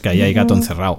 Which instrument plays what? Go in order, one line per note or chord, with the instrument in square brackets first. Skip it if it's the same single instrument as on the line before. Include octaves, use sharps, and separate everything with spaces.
[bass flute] F3
A#3
C#3
A#3